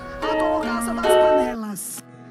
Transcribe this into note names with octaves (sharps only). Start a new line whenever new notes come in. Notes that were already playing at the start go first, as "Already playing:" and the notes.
Already playing: C#5
D#4 A4
A#3
D#4 F#4 A4